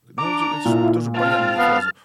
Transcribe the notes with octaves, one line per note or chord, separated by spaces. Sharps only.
D4 A#5 D6
A#2 E4 F4
C4 F4 A5 F6
B3 F5